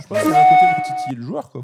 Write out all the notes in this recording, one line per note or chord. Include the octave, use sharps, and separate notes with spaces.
D#5
D#4
F#5